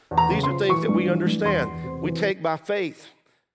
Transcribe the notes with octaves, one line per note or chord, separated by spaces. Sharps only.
E2
A#5
C#3
C6
F3
E3 C#6
G2
E3
G2
E2 C6
E2
C3
E3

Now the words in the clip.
These are things that we understand. We take by faith.